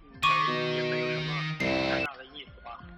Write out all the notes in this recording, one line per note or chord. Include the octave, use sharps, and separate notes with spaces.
D#3 C#6 D6 D#7
B2
C2 F2 E4 C7